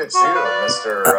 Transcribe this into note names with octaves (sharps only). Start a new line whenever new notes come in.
F#4
F5
B4
D5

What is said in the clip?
at you, Mister